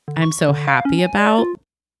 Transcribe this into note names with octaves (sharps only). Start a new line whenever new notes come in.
D3
C#6
D3
F5
C#4
G#5
D5
F4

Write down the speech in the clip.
I'm so happy about